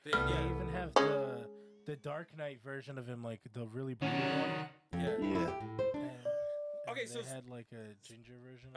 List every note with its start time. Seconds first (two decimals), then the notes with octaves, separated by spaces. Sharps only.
0.13 C2 G3 A3 B3 F6
0.96 G#3 C#4
4.02 D#3 F#3 C#4 D4 F#5
4.93 F2
5.07 A3
5.22 E4
5.35 E4
5.48 G4
5.60 A2
5.79 C5
5.94 D4
6.25 D5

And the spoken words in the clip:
They- They, even have the the Dark Knight version of him, like the really brutal one. Yeah. yeah, And, Okay, and so they s- had like a ginger version.